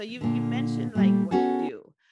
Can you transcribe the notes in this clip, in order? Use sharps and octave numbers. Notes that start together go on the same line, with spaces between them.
A#2 D3
A#2 G3 A3
B3 C#4 F#4 G#4 A4